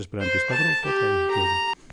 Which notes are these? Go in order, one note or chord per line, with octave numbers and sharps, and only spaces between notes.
C5
A5
G4
A#5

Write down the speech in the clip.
esperantista grupo kai tiel